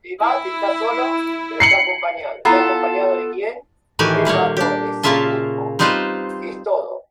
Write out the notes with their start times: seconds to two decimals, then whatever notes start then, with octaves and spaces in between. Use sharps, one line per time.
0.22 E4
1.60 C7 C#7 F#7
2.45 B3 E4 F4 A4 A#5 B5
3.99 A2 D#3 E3 F#4 G4 G#5
4.25 A#2 G3 A#3 C#5
4.57 D4 G4
5.03 A#2 C#3 A#3 F4 E5 A5
5.79 G3 C4 D#4 F4 B4 C5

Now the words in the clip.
Levad está solo, pero está acompañado. ¿Está acompañado de quién? Levadó, de sí mismo, que es todo.